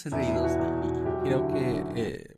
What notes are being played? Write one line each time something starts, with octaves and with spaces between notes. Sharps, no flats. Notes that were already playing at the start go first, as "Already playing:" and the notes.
E2 E4
E4
B2
F#4
E2
B2
F#2 G4
F#4
D3
E4
F#2 F#4
D3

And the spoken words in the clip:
sentidos y, y creo que, eh,